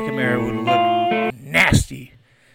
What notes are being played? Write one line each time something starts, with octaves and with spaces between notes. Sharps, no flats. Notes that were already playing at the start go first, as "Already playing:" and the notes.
Already playing: A3
A2
F4
A3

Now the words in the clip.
Kamara would look nasty